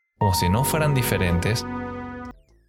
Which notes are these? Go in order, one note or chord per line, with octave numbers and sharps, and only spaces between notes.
F#1 C#2 F#3 B3 A#5